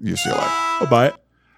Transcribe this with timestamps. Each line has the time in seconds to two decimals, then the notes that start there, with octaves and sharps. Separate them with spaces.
0.17 F5
0.24 F#5
0.32 G#4
0.40 E4